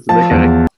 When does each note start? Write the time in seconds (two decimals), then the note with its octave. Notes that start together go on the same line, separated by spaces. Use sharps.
0.09 F3 A5
0.31 E2